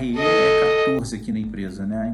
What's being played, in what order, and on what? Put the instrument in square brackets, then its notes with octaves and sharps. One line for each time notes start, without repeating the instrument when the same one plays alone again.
[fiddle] A4 D#5